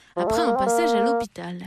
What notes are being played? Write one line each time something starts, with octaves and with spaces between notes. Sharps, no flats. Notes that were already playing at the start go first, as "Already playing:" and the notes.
F3
A3
A#3
A#3
C4
A#3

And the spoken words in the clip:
après un passage à l'hôpital.